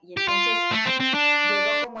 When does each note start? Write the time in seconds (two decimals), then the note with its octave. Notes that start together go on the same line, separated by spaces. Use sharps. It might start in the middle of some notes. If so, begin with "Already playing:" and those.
0.17 G4
0.28 F4
0.71 A3
0.85 C4
1.00 C4
1.14 D4